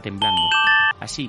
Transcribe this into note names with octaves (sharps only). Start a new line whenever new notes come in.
A5 G7
F#7
D6 G6 E7
A6